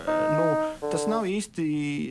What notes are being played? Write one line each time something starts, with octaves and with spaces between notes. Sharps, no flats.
D#4
D3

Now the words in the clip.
nu, tas nav īsti,